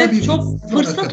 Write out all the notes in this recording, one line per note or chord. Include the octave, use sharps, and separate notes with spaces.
G#1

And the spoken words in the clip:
Evet bir çok fırsat